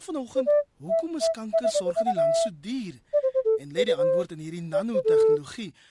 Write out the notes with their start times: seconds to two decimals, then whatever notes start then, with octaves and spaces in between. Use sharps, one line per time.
0.35 C5
0.46 D5
0.89 E5
1.21 E5
1.53 E5
1.64 E5
1.74 D5
1.85 C5
1.96 E5
2.06 F#5
2.16 E5
3.13 D5
3.23 C5
3.34 C5
3.45 A4
3.77 B4
3.87 B4
3.97 C5
4.73 D5
4.94 C5
5.05 A4